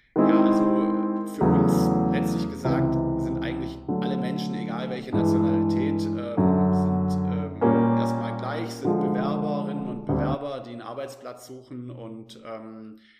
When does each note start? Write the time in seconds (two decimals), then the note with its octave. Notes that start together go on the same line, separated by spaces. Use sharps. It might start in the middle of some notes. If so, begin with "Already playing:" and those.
0.16 D#3 G#3 C4 E4 G#4
1.41 E2 C#3 F#3 A3
2.65 C#2 C3 E3
3.88 D3 F#3 A3
5.13 G2 E3 G#3
6.37 F#2 D3 F#3
7.61 A#2 G3 A#3 C#4
8.85 D3 F3 G#3
10.09 D2 D3 G3 C4